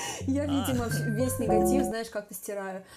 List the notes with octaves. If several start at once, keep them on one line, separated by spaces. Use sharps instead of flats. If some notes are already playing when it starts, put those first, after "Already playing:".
F#2
D3 G6
G2 C5
C#2 E3 G#3 F4 C#5 F#5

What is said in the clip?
Я, а. видимо, весь негатив, знаешь, как-то стираю.